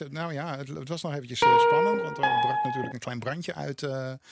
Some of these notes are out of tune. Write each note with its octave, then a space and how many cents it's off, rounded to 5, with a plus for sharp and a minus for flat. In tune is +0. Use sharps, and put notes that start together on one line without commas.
A#4 +15
G#5 +25